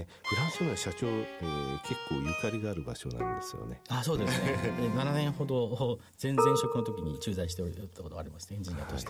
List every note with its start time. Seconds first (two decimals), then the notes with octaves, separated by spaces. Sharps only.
0.24 C6 A6
0.54 G#4
1.03 C#4 G4
1.42 G5 D6
1.84 A#4
2.25 D#5 D#6
3.20 F#4
4.15 B1 C3 F3 F4 C5
6.38 A4 A#4 A#5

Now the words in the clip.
はい、フランスの社長、えー、結構ゆかりがある場所なんですよね。あそうですね。7年ほど前々職の時に駐在しておったことがありますね、エンジニアとして。